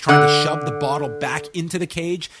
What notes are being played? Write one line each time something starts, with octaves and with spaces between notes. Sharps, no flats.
D3 F#5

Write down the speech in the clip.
trying to shove the bottle back into the cage